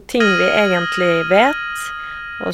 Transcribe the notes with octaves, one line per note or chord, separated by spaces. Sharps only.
D#6 F6 G#6 A#6 D#7 F#7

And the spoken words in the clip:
ting vi egentlig vet, og